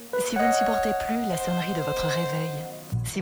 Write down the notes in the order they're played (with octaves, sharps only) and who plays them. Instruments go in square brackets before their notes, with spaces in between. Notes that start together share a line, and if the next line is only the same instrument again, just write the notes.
[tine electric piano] B4
[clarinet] C#5 [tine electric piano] D#5 F#5
[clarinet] C5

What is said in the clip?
si vous ne supportez plus la sonnerie de votre réveil, si